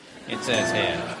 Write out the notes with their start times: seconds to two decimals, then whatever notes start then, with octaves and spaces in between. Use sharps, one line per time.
0.32 F#4
0.50 E2 A#2 F3 G3 F#4 A5